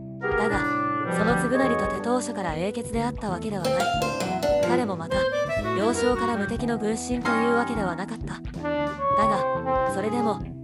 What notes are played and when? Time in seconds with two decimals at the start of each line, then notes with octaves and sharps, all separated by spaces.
0.22 B3 G4 G#4 A#4
0.50 A2 D4
1.05 B2 F3 G3
1.53 F#3 G#3 A4 B4 C#5 D#5
3.65 C4
3.80 F5
4.02 C5
4.20 F#3
4.43 D4
4.63 F3
5.09 C5
5.31 D5
5.48 E5
5.63 F#4
5.80 E4
5.95 A#4
6.14 F#4
6.34 G3
7.25 C#4 D#4 C6
8.64 D4
8.99 C#5
9.33 C5
9.65 C4
10.05 G#4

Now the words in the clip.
だがその嗣成と手当初から英傑であったわけではない。彼もまた幼少から無敵の軍神というわけではなかった。だがそれでも